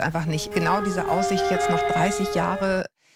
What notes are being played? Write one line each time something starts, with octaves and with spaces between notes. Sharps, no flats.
G#3
G#4
G4
F5
G#4
D5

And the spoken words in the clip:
es einfach nicht. Genau diese Aussicht jetzt noch 30 Jahre